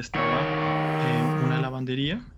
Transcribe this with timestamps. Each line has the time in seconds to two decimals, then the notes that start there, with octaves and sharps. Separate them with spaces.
0.15 D#3 C#5